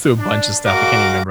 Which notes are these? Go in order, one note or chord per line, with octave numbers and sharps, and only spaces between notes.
D4
G#3 F#4 A#4 F5 D6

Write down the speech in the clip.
through a bunch of stuff. I can't even remember